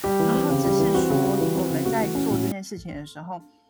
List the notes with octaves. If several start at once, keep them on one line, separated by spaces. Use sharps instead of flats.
G3 G4
E3
C4
C#3
G3
E3
C4 F#4
C#3
G3
E3
C4
C#3
A3 F#4
E3
C#4
A2